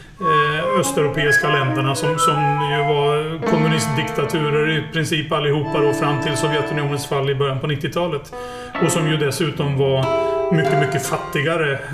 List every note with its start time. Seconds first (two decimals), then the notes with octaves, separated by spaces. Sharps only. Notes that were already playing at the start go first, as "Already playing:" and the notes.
0.20 C#6
0.57 C5
0.82 C#4
1.14 E5
1.26 G#6
1.41 F4
1.66 D#4
1.95 B4
2.16 E6
2.35 G#5
2.56 B5
2.70 F5
3.42 A3 A#3
5.63 D3 E4 A5
8.32 B3
8.75 F3 C#4 D#4 E5 A5
9.54 F2
10.03 E4 G4 G#4
10.64 F#2 F5
11.05 F3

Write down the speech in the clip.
eh, östeuropeiska länderna som, som ju var kommunistdiktaturer i princip allihopa då fram till Sovjetunionens fall i början på 90-talet. Och som ju dessutom var mycket, mycket fattigare